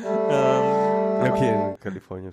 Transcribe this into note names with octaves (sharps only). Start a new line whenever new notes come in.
G3 A3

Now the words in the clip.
ähm, okay, in Kalifornien.